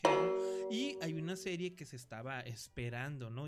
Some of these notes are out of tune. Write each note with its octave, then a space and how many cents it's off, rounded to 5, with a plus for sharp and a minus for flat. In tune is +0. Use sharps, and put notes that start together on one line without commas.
F#3 +40 A#3 +15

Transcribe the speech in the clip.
Halo. Y hay una serie que se estaba esperando, ¿no?